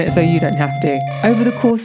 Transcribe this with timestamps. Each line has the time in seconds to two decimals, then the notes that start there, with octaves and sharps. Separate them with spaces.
0.08 C#3 C4 F5
1.08 C#5 D5